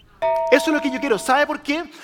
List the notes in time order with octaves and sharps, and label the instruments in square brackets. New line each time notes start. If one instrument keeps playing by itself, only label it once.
[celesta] E5 A#5